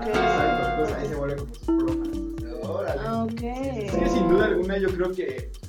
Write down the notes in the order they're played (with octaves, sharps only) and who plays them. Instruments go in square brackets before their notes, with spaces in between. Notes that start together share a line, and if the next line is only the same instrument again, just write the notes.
[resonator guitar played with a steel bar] F3 A#3 F#4 [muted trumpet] F5
[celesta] E4
[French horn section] E2 G#2 E4 [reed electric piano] A3 B4 C5 [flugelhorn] F4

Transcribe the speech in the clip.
Ah, Exacto, entonces ahí se vuelve como su bromance. Órale. Ok. Es que sin duda alguna yo creo que,